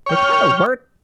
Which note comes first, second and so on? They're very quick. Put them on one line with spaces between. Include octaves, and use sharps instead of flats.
C#5 G5 F6